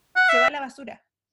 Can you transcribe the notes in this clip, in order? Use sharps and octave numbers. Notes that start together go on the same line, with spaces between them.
F#5
E5